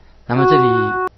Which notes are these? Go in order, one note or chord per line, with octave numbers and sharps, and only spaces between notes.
F#4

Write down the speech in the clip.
那么这里